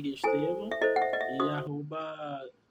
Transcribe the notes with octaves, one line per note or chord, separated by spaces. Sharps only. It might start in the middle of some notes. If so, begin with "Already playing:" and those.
E4 A4 C5 G#5
E5
E4 A4 C5 D#5
F#5
E5
D#5
E5
D#4 F#4 C5 D#6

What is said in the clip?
Guestevam e arroba